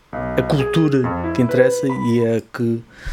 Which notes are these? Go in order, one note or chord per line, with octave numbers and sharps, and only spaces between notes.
B1
G#4
F2
E4
B4
B5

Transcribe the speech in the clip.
a cultura que interessa e a que